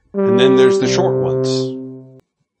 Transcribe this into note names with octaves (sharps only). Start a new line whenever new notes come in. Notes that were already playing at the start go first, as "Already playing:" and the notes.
G3
C3